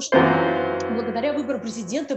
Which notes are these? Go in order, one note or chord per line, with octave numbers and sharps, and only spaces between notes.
F#2 E3 F#3 F4 C5